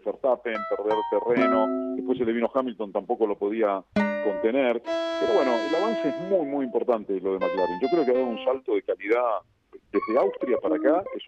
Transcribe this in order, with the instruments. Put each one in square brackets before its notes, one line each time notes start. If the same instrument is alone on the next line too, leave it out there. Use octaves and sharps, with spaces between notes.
[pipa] E5
[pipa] G5 [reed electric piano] A#5
[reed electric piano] C4 F#4 [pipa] E4 D#5 E5
[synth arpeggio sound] G#3 [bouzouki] D4 A#5
[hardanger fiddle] E4 E5
[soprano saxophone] C5
A5
F5
C4
[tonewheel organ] C#6
B4
C#5
D#4
C5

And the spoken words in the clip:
Verstappen, perder terreno, después se le vino Hamilton, tampoco lo podía contener, pero bueno, el avance es muy, muy importante lo de McLaren. Yo creo que ha dado un salto de calidad desde Austria para acá, es